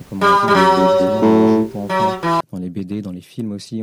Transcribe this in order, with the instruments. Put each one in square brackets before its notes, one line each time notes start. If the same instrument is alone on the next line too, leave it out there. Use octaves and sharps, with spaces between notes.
[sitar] G3
G3
[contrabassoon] F#2 [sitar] F#3
[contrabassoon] F#2
F#2
A2
[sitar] F#3
E3